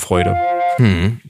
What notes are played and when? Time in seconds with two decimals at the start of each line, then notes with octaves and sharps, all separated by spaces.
0.12 F4 F5
0.41 C5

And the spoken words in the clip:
Freude. Hm.